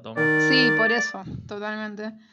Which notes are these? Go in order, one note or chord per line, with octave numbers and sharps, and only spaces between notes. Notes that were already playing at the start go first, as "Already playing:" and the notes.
D#3 D5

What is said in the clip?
toma. Sí, por eso, totalmente.